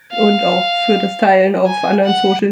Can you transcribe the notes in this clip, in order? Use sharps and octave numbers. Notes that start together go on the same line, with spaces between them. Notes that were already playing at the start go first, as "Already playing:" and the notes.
F5
G#5
F#5